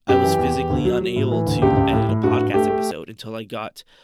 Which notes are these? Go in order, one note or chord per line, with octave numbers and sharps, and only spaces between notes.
F#2 G4
E3
E2
E2
D2
F#3
F#3
A2
E3
D2
C#2 G4
C#2
A2
A2
G2 F#4
G2
A3 G4
A3